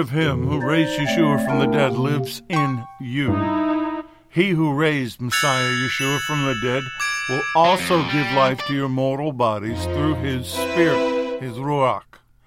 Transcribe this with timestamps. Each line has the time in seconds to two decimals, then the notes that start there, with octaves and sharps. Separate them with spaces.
0.23 F2 B2 D3 E3
0.61 D#4 C5 D5
1.07 A3 C4 C#5 D5
1.50 A3 B3 D4 E4 A#4 G5
1.89 C3 A#3
2.53 G5 C#6
3.28 G2 D#4 E4
5.32 E6 F#6 G#6 A6 C#7 F7
5.99 E7 F#7
7.00 D6 G#6 D7
7.65 F#3
7.79 F2
8.08 G3
8.60 D5
9.67 F2 F3 D#4
10.52 C4 E4 B4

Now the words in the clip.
of him who raised Yeshua from the dead lives in you, he who raised Messiah Yeshua from the dead will also give life to your mortal bodies through his spirit his Ruach,